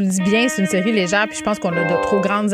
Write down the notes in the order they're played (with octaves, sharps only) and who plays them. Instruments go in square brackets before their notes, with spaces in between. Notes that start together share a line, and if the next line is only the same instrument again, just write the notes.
[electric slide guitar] D#4
[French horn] G2 [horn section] C5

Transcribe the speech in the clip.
le dis bien, c'est une série légère, puis je pense qu'on a de trop grandes